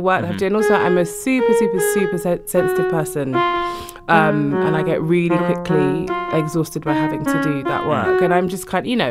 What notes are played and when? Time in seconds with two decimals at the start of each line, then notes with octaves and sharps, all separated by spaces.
0.60 G#4
1.39 A#4
1.78 G#4
2.56 F#4
3.34 F4
4.13 G#3
4.52 F#3
5.30 F3
5.69 F#3
6.09 F4
6.87 D#4
7.26 C#4
7.65 F4
8.05 F#4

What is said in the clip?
work Mm-hmm. I've done, also, I'm a super, super, super sen- sensitive person, um, and I get really quickly exhausted by having to do that work. And I'm just kind, of, you know,